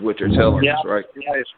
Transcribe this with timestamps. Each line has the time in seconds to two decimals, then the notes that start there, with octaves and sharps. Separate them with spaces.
0.23 G#2
0.30 F2
0.36 C#3
0.43 F2
0.49 C3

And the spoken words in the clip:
what you're telling Yeah. us, right? yes.